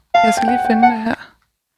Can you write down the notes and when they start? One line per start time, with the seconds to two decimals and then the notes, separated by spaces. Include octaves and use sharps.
0.14 F5 A5
0.37 G5
0.48 F#5
0.65 G5
0.83 F#5 A5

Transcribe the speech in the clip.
jeg skal lige finde det her.